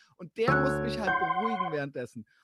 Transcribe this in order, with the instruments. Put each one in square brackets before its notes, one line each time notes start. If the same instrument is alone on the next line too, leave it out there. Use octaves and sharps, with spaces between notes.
[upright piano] D2 [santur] C#5 [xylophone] E6 F#6
[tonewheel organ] F#5 C6 [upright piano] G6